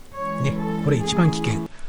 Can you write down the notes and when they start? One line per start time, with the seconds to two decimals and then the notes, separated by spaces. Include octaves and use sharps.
0.14 F#2 E3 G#3 C#4 C#5
0.59 A4
1.02 A2 E3 A3 C#4 G#4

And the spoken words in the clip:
う。ね、これ一番危険。